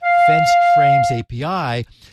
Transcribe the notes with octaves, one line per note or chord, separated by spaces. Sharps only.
F5